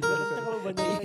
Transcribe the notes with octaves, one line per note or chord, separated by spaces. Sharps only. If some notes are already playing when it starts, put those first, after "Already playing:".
A#4
D#4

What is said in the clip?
sorry. Sorry. kalau uban jatuh kayak